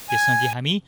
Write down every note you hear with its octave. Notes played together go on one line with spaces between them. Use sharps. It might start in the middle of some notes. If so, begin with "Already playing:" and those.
G#5